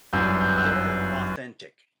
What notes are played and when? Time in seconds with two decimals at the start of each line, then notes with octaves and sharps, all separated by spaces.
0.13 G1 F#2 E3 G3 E6 G6
0.41 G6
0.49 F#6
0.58 E6 G6